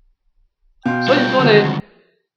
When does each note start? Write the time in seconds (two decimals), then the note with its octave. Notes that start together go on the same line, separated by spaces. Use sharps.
0.86 B2 F5 G5 C6
1.08 G3 G#3 F4
1.39 D3 D#3 F3 C4 F#4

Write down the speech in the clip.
啊。所以说呢，